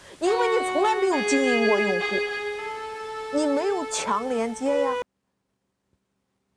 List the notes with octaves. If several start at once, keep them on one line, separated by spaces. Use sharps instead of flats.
F#4
G#4
G#4
G#4
A4
B4